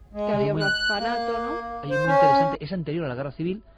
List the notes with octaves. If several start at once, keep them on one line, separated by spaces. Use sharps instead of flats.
G#3
F#6
A#3
C5
C#4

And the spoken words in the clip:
que había un orfanato, ¿no? Ahí muy interesante, es anterior a la guerra civil,